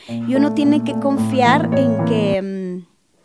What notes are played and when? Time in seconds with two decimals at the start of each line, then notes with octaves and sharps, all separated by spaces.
0.08 A#2
0.35 A3
0.62 A#2
0.90 A3
1.17 A2
1.44 E3 A#3
1.72 A2 C#5
1.99 E3 A#3